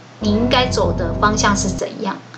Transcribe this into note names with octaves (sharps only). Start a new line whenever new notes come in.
G1
C3
F2
G1
G1
C3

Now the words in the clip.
你应该走的方向是怎样，